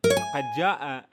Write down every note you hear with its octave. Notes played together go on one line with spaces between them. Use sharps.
A#4
C#5
G#5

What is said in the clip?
فقد جاء